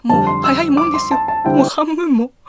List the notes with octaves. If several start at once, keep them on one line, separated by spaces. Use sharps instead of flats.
F2 D3 G3 A5
C6
E6
D6
C6
A5
A5
D3 G3 C4 E4 G5